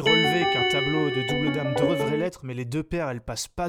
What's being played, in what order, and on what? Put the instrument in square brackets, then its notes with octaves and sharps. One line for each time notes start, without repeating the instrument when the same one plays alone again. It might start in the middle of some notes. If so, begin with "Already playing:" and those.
[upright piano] A3 A4 [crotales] A6 C#7 F#7
[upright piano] F#4 F#5
G4 G5
F#4 F#5
G4
F#4
G4
B3 B4
C#4 C#5
D4 D5
B4
C#4 C#5
A3 A4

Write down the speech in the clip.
relevé qu'un tableau de double dame devrait l'être, mais les deux paires elles passent pas